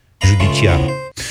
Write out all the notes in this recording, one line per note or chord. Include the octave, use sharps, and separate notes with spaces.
B4 D#5 F5 A#5 B5
C#2 C#3 G#3 A3 F4 A4
A2 C#3 F3 B3
C5